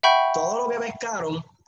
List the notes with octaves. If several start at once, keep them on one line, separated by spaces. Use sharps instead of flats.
E5 F#5 G5 B5 C#6 G6